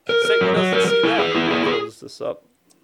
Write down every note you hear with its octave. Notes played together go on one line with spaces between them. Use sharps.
A#4
A#4
F#3
F#3
A#4
A#4
E4
G#4
E4
G#4
G#4